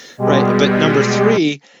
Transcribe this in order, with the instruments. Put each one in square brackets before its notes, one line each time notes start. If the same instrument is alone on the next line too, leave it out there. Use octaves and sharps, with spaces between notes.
[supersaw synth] B2 G3 G#3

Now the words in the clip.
right? But number three,